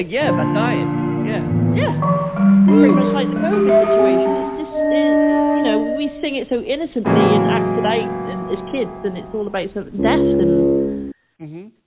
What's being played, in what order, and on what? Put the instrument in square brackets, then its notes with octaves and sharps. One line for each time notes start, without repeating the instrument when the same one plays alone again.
[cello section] A#2 [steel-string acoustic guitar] D3 F3
[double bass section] E2 A2
[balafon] D#3
F3
G3
D4
F3
A#4
G#3
G4
E5
G4
C4
C#4
[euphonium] D4 [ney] D#5
[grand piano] A2 C#3 E3 F#3 G#3 A#3
[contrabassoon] C#2